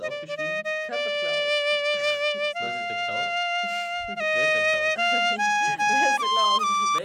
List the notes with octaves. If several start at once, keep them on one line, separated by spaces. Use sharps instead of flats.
D#5
D5
D5
D#5
D#5
D5
F5
F5
D#5
F5
G#5
G#5
D6
C6
D#6
D6